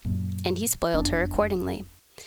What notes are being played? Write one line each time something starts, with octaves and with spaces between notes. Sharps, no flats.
F#2 A#2
F#1 F2 B3 D4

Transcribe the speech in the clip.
and he spoiled her accordingly